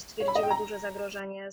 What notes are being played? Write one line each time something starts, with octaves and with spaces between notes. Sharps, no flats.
C#5
B5
D#5
G5
A#5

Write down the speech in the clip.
stwierdziły duże zagrożenie